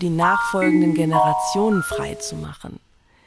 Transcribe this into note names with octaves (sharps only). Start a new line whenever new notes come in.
A#5 C6 D6 F6 F#6
D4 D#4 B6 C#7
D#5 F#5 A#5 B5 C#6
E6 F6
G#4 E5